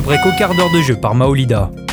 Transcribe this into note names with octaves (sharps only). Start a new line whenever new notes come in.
F#5
B5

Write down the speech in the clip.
break au quart d'heure de jeu par Maolida.